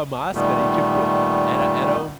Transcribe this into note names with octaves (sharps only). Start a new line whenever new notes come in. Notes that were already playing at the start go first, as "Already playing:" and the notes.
A#2 D#3 G3 A3 B3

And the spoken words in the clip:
a máscara e, tipo, era, era um-